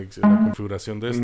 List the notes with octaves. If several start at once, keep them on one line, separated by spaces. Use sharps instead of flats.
G#3
A3